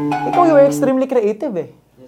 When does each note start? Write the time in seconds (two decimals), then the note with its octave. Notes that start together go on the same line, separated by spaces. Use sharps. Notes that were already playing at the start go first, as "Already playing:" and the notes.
Already playing: D3
0.12 F#5 G#5
0.33 D3 F5 G5